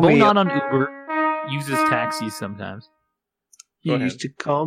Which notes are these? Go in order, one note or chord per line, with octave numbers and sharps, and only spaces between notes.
C#4
D#4
D#4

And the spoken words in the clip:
Beau me. not on Uber uses taxis sometimes. You used to call